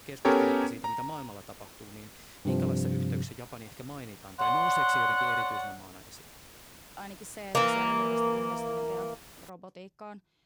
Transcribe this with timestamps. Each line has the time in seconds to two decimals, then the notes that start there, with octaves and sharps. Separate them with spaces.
0.25 B3 C#4 G4 A4 A#4 C#5
0.84 A#5
2.45 G2 C3 F3
4.39 C#5 D5 F#5 C6
7.55 E3 A#3